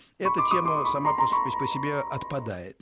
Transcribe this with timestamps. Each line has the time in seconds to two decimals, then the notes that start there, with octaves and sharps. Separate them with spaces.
0.25 B5 C#6
0.38 C6 D6
0.51 C#6 D#6
0.65 C6 D6
0.84 B5 C#6
1.05 A#5 C6
1.18 A#5 C6
1.32 B5 C#6